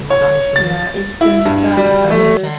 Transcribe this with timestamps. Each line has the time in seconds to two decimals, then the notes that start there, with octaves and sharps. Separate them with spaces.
0.10 C#5
0.56 A6
1.21 E4
1.45 G2
1.77 G3
2.11 A3